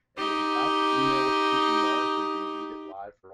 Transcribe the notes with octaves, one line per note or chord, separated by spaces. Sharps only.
D#4 G4